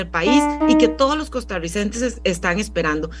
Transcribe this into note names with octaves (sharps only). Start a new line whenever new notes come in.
D4
D#4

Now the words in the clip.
el país y que todos los costarricenses están esperando.